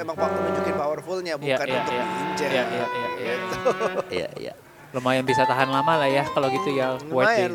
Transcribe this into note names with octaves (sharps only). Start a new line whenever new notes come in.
F#2 G3
F#3 A4
B4
F#3
A5
E5
C5
A5
B4
D#4
C5
G4
C6
C#6
A#4